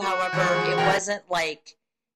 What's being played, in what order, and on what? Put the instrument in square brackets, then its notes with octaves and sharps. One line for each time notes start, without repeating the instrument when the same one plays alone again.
[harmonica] F#4
[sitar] D#3 F3 G#3
[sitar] B2 E3 A#4 [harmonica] G5